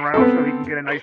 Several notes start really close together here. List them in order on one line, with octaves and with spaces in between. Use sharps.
A4 C4 B3